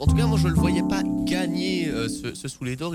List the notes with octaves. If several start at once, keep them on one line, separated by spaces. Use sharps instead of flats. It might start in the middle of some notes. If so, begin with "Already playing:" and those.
D#2 C4
F#3 A3 C4 D4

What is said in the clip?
En tout cas, moi, je le voyais pas gagner euh, ce, ce d'or.